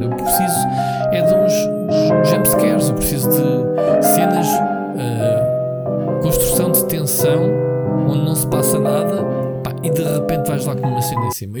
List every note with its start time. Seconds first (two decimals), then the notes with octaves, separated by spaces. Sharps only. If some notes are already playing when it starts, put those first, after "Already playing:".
Already playing: B2 G3 C4
0.12 G#5
0.26 F5
0.33 G5
0.55 C3 G3 C4 G5
0.78 F5
1.00 D#5
1.21 D3 F3 G#3 D#5
1.88 C3 D#3 G#3 D#5
2.10 C5
2.33 C5
2.54 D#3 G3 B3 D5
3.20 D#3 G3 B3
3.78 D5
3.87 D3 G#3 C4 D#5
4.04 F5
4.20 G5
4.36 G#5
4.53 D3 G3 B3 F5
5.20 C3 F3 B3 D#5
5.86 C3 D#3 G3 B3 D5
6.08 C5
6.30 B4
6.52 B2 G3 C4 C5
7.19 C3 D#3 B3 B4
7.85 C3 D#3 G3 C4
8.51 B2 G#3 C4 C5
8.85 D5
9.18 C3 F3 C4 C5
9.84 D3 G#3 B3 B4
10.06 D5
10.29 F5
10.50 C3 G3 B3
10.83 G#5
11.17 B2 B5